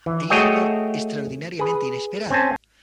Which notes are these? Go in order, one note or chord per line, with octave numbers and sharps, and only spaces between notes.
E3
A3 F#4 G#4 C#5 D#5 G5
G#4 B4
C4 C#4 G#5 A5